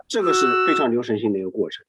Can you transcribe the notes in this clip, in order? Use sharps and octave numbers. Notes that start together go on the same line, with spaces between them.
F#4 E6